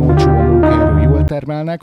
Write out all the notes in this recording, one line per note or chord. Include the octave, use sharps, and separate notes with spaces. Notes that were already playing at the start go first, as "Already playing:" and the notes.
Already playing: D#2 D3
F4
G4
F4
D#4
D#2 D3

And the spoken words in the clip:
olcsó a munkaerő, jól termelnek,